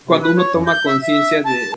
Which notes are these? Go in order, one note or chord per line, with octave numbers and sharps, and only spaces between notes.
C3
B4
C#5
F#2
G6
E5
E5
A5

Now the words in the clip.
cuando uno toma conciencia de